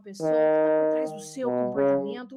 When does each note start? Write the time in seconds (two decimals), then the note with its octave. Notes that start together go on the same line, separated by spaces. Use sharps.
0.22 D#3
1.45 B2
1.76 C#3